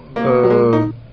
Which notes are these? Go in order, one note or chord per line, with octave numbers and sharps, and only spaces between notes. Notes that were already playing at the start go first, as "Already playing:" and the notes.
A#3
F#3
G#3
D#4